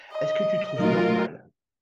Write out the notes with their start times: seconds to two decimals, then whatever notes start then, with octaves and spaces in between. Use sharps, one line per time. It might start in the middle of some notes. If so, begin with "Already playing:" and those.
0.11 D#5
0.79 F#3 A3 D#4 F4 A#4